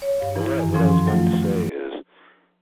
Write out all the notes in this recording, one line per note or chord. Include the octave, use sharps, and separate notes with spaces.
C#5
G2 F5
E3 E4
F#2 D#3 G#5
F3 C#4 A4 C6
F3 F#3 A3 F4